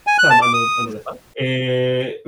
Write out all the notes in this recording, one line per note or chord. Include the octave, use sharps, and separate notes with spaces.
G#5
F#6
A5
D6
D#6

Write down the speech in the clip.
סתם, אני לא- אני לא יודע. אה,